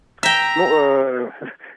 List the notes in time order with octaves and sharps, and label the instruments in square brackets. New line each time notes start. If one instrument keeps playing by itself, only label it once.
[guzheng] E5 G5 [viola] A#5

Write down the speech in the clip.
Ну, э,